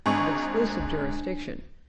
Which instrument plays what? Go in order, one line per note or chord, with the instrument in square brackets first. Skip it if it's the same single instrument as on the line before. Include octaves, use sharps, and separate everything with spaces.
[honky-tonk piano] G#1 G#2 C#6 [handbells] D4 G#5